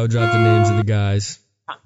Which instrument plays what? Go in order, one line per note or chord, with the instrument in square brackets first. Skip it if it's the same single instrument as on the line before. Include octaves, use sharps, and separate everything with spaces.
[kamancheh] F4 [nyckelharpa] F5 C#6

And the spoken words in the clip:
would drop the names of the guys.